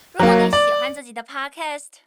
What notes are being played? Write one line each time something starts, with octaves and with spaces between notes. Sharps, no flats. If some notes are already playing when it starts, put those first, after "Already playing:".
F#3 A#3
D5